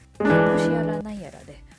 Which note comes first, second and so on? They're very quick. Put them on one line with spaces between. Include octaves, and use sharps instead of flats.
G#3 D4 E3